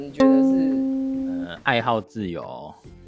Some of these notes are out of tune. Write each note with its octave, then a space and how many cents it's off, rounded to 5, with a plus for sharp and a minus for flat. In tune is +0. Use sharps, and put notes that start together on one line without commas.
C4 +30